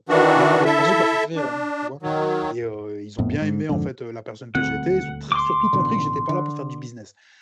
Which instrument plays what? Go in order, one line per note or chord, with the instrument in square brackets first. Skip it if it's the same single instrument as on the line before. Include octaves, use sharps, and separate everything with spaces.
[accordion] D#3 E3 D4 F#4
E4 A4 E5
D4
D#3 F#3
[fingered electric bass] A#1 F2 A2 B3
G#2
F2 G#2 D3
[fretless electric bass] D#1 D2 C4 [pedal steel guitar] F#5
[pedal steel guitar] C6 D6
[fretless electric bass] A1 B2 D3
D3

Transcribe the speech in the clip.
l'un dans l'autre. fais, euh. Et ils ont bien aimé en fait euh, la personne que j'étais. Ils ont surtout compris que j'étais pas là pour faire du business.